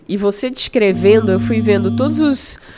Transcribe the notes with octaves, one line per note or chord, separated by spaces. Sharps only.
G#2 A#3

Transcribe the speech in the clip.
E você descrevendo, eu fui vendo todos os